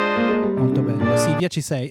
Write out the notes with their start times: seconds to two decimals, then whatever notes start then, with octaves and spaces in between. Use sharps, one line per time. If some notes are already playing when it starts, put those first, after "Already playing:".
Already playing: G#3 D4 F4 C5 D#5
0.16 A#3
0.29 G#3
0.43 G3
0.57 C3
0.72 D3
1.01 A#2 D4 G#4 D5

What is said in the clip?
Molto bello. Silvia ci sei?